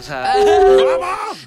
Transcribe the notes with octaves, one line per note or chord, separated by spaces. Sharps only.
G5
G#4
F#5
G4
C5